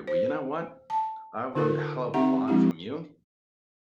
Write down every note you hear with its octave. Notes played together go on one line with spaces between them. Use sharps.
C5
A5
D3 D#4 F4 A4 A#4
C4 D#4 G4 E5 F#5 A#5
F3 G#3 C4 D4 E4 G4